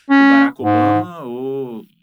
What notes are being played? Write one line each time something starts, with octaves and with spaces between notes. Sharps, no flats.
C#4
G#2